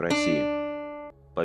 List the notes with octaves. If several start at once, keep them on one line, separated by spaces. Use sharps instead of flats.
D4